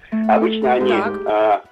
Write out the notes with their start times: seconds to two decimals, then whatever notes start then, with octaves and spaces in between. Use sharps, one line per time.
0.12 A3
0.36 A4
0.63 A#5
0.80 G#2
1.05 G4